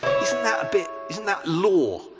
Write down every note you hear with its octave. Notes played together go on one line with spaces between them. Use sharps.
E4 C#5